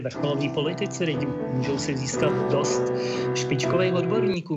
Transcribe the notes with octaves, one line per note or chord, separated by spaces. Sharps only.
C2 C3 E3 D4
C2 C3 E3
E2 D3 B3
A3
E2 D3
C2 B2 B3
G3
A3
C4
C2 B2 B3
C2 B2
C2 B2 E4
B2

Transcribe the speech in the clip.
vrcholoví politici, lidi můžou si získat dost špičkových odborníků,